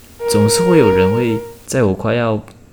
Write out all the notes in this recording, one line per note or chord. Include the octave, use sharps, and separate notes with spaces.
A#4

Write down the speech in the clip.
总是会有人会在我快要